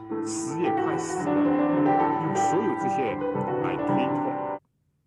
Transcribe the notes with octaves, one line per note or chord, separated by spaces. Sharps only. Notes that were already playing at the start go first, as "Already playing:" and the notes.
Already playing: A2
E3 A3
A2
A4
E3 A3 G4
F#4
E2
F#4
D3 F#3
D4
E2 C4
D4
D3 F#3
G4
A2 A4
G3
G4
A2
G3
D2 C5
B4
C3 G3 A4
F#4
D2 E4
D4
C3 G3
D4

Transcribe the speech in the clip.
死也快死了，用所有这些。来推脱，